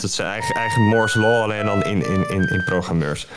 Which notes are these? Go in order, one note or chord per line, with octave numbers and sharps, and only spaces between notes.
A#5
F#6
E5
D5
G6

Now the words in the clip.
Dat is eigen, eigen Moore's Law, alleen dan in, in, in, in programmeurs.